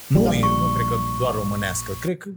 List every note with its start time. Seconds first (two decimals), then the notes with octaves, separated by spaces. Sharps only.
0.15 A#1 G3
0.43 C#6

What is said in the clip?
Nu, da. e, nu cred că doar românească. Cred că...